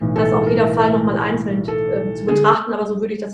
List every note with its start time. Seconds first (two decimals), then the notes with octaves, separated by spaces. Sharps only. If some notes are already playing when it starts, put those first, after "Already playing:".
Already playing: B1 A2 E3
0.16 A4
0.46 A#4
1.68 A4
2.28 D3 G#4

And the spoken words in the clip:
Da ist auch jeder Fall nochmal einzeln äh, zu betrachten, aber so würde ich das